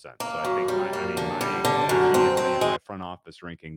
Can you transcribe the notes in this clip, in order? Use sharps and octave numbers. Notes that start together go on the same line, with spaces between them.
A#3
F#2
G3
A#3
D3
G3
D3
F#2
C4
C4
G#3